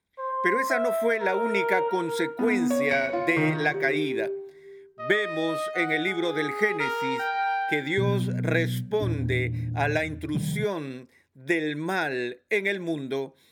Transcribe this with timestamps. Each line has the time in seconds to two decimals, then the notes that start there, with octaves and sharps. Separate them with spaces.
0.18 C5
0.70 E5
1.21 A#4
1.90 A#4
2.39 B3
2.70 C#5
2.91 C#7
3.13 F4
3.37 D#3
3.74 G4
5.00 D#5
5.75 F#5
6.07 G#4
6.80 A#4
7.19 G5
7.97 B2 F#3
9.00 E2 A#2 D4
10.34 C3 D#3 F3 G3